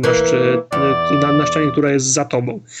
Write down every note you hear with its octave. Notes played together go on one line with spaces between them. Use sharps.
E3 A#3
E2 D5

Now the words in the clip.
masz czy, na, na ścianie, która jest za tobą.